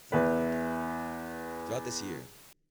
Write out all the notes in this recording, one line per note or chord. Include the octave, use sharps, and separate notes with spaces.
E2 E4 B4